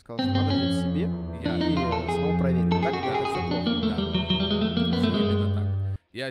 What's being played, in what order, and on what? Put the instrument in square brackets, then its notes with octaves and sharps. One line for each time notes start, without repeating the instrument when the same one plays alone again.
[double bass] G2 [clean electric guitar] C4
[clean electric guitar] C4
[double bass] F2 [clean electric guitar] C#4
[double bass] E2
[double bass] F2 [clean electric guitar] D4
[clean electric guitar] D#4
[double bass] E2 [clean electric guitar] F4
[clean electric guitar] A4
[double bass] F2 [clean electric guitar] G#4
[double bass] F#2 [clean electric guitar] A4
[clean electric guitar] G#4
F#4
G4
G#4
G#4
[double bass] F2 [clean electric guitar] F#4
[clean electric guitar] D4
[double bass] E2 [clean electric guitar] A#3
[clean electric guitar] A3
G3
F#3
F#3
G3
G#3
[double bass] F2 [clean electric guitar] A3
[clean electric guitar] A#3
[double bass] F#2 [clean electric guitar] B3
[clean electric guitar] A3
G#3
[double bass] G2